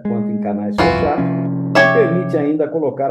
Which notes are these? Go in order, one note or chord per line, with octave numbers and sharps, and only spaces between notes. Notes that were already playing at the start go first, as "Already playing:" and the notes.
G#3
G1 C2 F2 E3 F4 F#4
C3 F3 C#4
G4 C#5 E5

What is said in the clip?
quanto em canais fechados, que permite ainda colocar